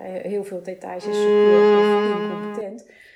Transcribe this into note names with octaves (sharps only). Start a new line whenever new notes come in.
G#3 G#4